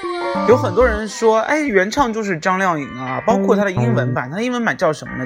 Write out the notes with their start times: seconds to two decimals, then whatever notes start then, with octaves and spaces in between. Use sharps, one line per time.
0.03 F4
0.21 C#5 A#5
0.35 G3 D4
0.51 A2
0.81 B1
3.30 G3
3.77 B2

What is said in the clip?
有很多人说，哎，原唱就是张靓颖啊，包括她的英文版，她的英文版叫什么呢？